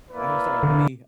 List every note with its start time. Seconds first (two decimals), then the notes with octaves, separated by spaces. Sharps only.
0.10 A#3 E4 B4 D5
0.63 D3